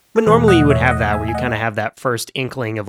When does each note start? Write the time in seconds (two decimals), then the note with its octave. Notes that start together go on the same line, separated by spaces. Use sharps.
0.16 A4
0.26 E2 B2 A3 G#4 B4
0.48 D#5 F#5
0.70 C#5 E5
0.86 E5
0.91 D#5 F#5
1.13 E5 G#5
1.28 G#5
1.34 D#5 F#5